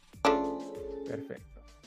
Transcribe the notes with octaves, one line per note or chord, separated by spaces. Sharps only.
F3 A3 C#4 D4 G#4 A4